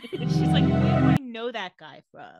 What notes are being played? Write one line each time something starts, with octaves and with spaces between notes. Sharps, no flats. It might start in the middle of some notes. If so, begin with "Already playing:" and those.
F2 C3 D#3 G3 C4 F#5
E5
D#5